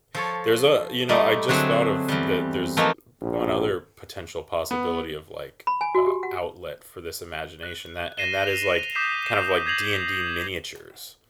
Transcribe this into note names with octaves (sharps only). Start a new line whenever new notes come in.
F3 A4 C#5
G3 A3 D#4 E4 D5 D#5
D3 F#3 A3 C4 G#4
E2 G3
E3 F3 A3 A#3 D#4 E4
A#1
B3
B5
G#5
F#4
G4
F#5
F#6
A#6 C7 D#7 E7 G7
F7
D6 D#6 G6 B6 C7 E7
G6 G#6 A#6 C7 F7 F#7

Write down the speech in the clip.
There's a, you know, I just thought of that there's one other potential possibility of like uh, outlet for this imagination that and that is like kind of like D&D miniatures.